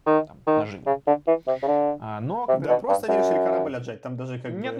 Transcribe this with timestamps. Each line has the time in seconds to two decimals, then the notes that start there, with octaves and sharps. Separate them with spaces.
0.06 D#3
0.47 D#3
0.87 C#3
1.07 D3
1.27 E3
1.47 C3
1.63 C#3
1.68 D3
2.48 C3
2.68 B2
2.89 G2
3.08 F#2